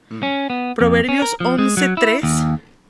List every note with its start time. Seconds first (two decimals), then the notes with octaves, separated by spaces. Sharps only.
0.23 C#4
0.50 B3
0.81 F2
1.09 C#4
1.22 A#4
1.40 F3
1.59 G#3
1.77 F#3
1.97 E4
2.23 D#2